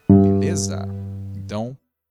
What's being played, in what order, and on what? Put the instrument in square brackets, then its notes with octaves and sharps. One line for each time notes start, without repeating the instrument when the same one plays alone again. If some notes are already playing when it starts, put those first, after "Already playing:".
[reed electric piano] G2